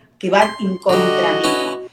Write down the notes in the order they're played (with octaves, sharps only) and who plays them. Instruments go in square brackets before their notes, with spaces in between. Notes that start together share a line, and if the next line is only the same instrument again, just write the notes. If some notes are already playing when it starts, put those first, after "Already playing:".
[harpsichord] C6
[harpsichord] D3 G3 [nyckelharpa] F#4 D#5
[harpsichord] B3 C#4 E4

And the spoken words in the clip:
que van en contra mío.